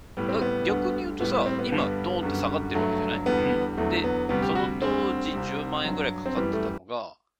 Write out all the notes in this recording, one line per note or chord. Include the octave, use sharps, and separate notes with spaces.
A2 G3 B3
C4
B3
D2 D3 G3
A2 G3 B3
B3
C4
B3
G2 D3 G3
F#2 D3 G3
G2 F#3 A3
E2 D3 G3 B3
E2 D3 F#3 A3
B3
D2 C3 G3 B3
G4
F#4
D2 D3 G3 C4
C2 C3 G3
G2 F#3
C4
F#2 E3 G3 B3
A3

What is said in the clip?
だ逆に言うとさ、う今んドーンって下がってるわけじゃない？うん。で、その当時10万円ぐらいかかってたのが、